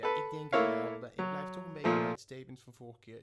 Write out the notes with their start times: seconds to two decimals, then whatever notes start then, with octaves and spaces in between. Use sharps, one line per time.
0.03 A4 B4
0.53 A3 A#3 E4 C#5 F5
1.19 F#3
1.84 A#2 F3 A3